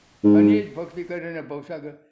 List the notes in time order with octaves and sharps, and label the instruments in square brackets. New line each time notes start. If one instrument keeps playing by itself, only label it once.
[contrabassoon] G#2